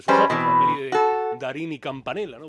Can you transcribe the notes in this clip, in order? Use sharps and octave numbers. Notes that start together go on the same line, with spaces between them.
F3 G3 G#3 C#4 B4 C5
B2 E3 C4
F#4 A4